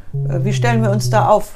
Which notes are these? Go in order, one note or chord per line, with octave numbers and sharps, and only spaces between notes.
C#3
C3
B2
B2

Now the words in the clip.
Äh, Wie stellen wir uns da auf?